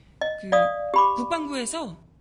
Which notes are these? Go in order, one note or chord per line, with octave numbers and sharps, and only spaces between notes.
D#5
D5 F5 D#6
G4 B5 D6